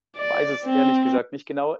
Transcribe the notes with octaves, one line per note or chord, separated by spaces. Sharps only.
D5
C4